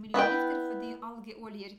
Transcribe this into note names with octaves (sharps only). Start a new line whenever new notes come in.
B3 E4 B4 G5